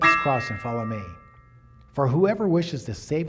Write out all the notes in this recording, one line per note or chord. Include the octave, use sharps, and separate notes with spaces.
D6 E6 G#6 A#6 C7 E7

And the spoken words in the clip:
his cross and follow me. For whoever wishes to save